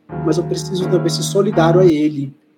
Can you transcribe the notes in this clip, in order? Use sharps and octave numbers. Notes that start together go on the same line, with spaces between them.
D#2 C#3 F#3
D#3 A#3 C#4 E4 G#4
D#2 D#3 A#3 E4 A#4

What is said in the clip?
mas eu preciso também ser solidário a ele